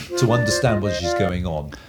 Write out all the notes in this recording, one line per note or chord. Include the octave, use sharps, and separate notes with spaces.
F4 C5
D4 D5
F4 C5
F4 D#5
C5 D#5
F4 D5 F5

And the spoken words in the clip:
to understand what is going on.